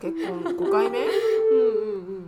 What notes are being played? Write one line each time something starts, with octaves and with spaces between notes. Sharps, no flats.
E4
G4
F4
F4
G4
A#4
A4
G4
A4